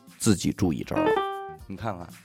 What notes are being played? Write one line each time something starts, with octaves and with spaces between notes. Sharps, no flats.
D#4
A4
G4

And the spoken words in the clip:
自己住一阵儿了。你看看，